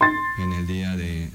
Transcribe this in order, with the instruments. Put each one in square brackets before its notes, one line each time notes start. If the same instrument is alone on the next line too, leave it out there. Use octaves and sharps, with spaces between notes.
[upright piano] C6 A6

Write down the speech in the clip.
en el día de